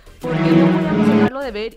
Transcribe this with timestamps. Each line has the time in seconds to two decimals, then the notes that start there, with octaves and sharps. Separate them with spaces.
0.21 D#3 E3 F#3
0.83 A2 D3 G#3